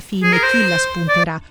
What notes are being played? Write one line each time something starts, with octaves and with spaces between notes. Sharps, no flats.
G#4
A#4
C5
D5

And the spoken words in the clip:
fine chi la spunterà?